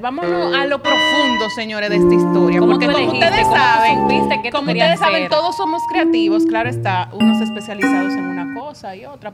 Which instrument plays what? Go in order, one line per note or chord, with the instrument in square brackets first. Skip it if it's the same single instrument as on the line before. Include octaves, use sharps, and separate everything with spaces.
[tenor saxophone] F3
[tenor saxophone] D#4 [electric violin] B5
[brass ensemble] F3 D4 [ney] F4
[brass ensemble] G#1 C3
[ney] A5
[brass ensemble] C#2 G4
[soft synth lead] F3
D6
A#5
E4
A#2
[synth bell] A3 F7
C#4 F#6 A#6 D7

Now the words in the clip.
Vámonos a lo profundo, señores, de esta historia. ¿Cómo Porque tú como elegiste? ustedes ¿Cómo tú saben, supiste como ustedes saben, todos somos creativos. Claro está, unos especializados en una cosa y otra.